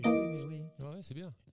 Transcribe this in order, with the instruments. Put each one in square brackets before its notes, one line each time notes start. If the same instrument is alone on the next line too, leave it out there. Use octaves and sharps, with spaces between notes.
[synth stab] D#2 E3 A#3 D#5 D6 D7